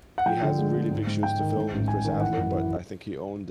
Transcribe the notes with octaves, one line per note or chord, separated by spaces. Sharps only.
F#5
F3 G5
D3
G#3
G#3
G#2
G#2
G#2 G5
D#3
G#2
A1
A1 G#5
D#3
E3 F#5
F#2
E3